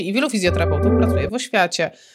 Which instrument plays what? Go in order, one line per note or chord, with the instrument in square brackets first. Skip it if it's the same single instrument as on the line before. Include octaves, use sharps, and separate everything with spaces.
[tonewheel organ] F2 G3 G4
[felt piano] A#3 B3 A4
C#5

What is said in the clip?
i wielu fizjoterapeutów pracuje w oświacie.